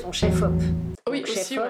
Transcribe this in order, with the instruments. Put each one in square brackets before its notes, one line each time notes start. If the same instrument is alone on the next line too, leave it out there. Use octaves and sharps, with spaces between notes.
[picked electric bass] A1 E2 F#3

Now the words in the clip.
son chef op. Oui, Donc, aussi, chef ouais.